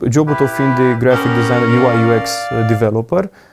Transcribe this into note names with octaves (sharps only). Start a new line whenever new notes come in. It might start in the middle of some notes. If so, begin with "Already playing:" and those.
E4 G4 B4
B3 C#4 G4 A#4
D5 F5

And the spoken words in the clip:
jobul tău fiind de graphic designer, UI, UX uh, developer,